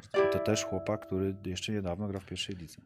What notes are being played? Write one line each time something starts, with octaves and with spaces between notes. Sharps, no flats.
E4 G4 D5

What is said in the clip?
I to też chłopak, który jeszcze niedawno grał w pierwszej lidze.